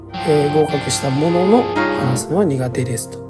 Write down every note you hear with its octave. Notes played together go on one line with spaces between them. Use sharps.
F3 F#3 G5
F3 D4
G#4
G2 D#4 F4 C#5